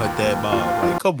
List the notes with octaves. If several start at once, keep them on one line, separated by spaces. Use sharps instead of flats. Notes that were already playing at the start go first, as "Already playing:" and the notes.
Already playing: D#2 F4
D#2
D#2 F4
F3 F4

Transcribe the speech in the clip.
her dead mom. Like, come